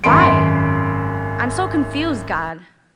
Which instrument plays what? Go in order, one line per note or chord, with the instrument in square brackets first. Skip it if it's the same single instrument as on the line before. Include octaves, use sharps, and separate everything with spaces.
[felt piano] G#1 F#2 B5 C6 D7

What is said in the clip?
Why? I'm so confused, God.